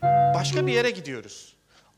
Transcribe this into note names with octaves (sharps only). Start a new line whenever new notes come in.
G2 C#3 F5
F#4